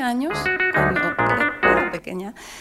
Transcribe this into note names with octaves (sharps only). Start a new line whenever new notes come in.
D2 D3 G#3 G#4
F#4
F#4
D2 D3 G#3 D#4
D4
A#1 A#2 G#3 D4
B3
D4
A#1 A#2 G#3 F#4
F4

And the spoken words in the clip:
años, cuando e, era pequeña,